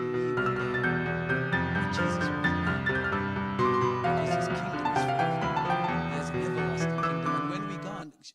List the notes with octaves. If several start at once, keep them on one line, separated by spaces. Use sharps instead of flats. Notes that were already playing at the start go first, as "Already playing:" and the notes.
Already playing: B2 E6
B2
C2 F6
E6
B2 F6
A6
E2 G6
E2
C3 G6
F2 A6
G2 G6
F3 F6
D3 G6
F2 A6
C2 F6
C3 A6
G6
F6
G2 E6
G2
B2 C6
D6
C6
B2 B5
E2 F5
E5
F3 F5
D2
D3
A5
C3 G5
F5
E3 G5
D2 B5
A5
F3 G5
E2 A5
E2
B2
E2
E3
D6
E3 E6
D3 D6